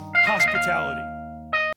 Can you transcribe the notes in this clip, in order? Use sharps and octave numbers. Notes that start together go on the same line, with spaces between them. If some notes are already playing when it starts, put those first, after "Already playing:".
Already playing: G2 D#3
F5
D#5
D#3 F5
D#2 D#5
F5
D#5